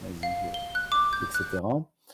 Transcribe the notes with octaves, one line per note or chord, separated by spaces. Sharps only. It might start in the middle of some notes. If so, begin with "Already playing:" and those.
F5
G7
F#6
D6
G6
F#6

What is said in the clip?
nazi, euh, etc.